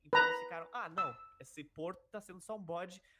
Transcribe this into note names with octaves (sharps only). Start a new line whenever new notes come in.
B4 A#5
E6